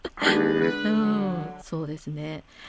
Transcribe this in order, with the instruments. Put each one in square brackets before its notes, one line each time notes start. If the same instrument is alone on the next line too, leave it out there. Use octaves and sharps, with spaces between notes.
[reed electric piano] G#3 D4 [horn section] B3 G#4 B4
[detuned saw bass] D3 [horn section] B4
[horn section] F#3